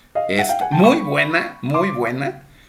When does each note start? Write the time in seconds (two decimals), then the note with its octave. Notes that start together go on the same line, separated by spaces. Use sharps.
0.15 D#5 F5
0.38 E5 F#5
0.49 F5 G5
0.61 F#5 G#5
0.72 G5 A5
0.84 B5 C#6
1.74 C6 D6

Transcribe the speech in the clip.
este, muy buena, muy buena,